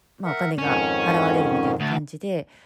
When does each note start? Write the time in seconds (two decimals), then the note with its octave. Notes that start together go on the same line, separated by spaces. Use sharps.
0.25 A#4 E5 F#5
0.58 F2 G#2 D#3 C#4
1.80 D2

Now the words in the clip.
まあ、お金が払われるみたいな感じで、